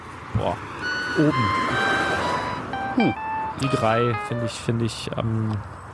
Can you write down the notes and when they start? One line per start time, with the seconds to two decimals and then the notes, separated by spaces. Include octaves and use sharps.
0.83 F#6
1.31 C6
1.73 G5
2.22 B5
2.73 G5
3.00 G5
3.17 A5
3.64 D#5
3.90 E6
4.14 G#4
4.30 D5